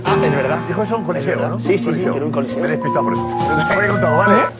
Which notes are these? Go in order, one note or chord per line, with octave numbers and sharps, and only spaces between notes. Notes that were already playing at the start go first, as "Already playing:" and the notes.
D#2 G3 C4
C5
F4
B5
F4
G5
G#5
F6
B6
D#5
F#6
B5
E6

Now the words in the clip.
Ah, es verdad. Dijo eso un Coliseo, ¿no? Sí, sí, sí. Me he despistado por eso. Hombre, con todo, ¿vale?